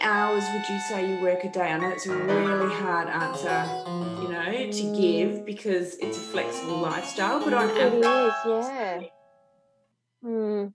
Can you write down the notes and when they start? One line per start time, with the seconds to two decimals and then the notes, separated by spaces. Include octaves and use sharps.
0.12 F#5 A5
1.80 C#6 A#6 B6
2.08 G#1 D#3 F6
2.28 E3 D#4 B4 D5
2.44 B5 D6 E6 F#6 G#6
2.61 G#4 C#6
3.21 C4
3.34 C#3
3.49 F#4
3.64 B4
3.86 F3
4.02 A2
4.17 F#2
4.57 G#3
6.02 A2
6.14 E5
6.34 A#2
6.54 C4
6.69 F3
6.90 C#4
7.02 C#4
7.17 E4
7.41 G#3
7.59 A4
7.74 G#3
8.03 C#5 E5 G5 G#5